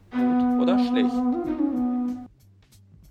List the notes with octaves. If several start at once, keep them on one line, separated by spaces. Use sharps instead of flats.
B3
F4
D#4
C#4
B3